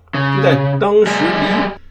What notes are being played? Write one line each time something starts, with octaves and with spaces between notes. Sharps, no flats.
C#3
G3 G#4